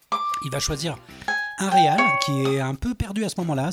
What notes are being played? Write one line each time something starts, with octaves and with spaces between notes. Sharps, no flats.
D6
G#5
G5
C#5
D#6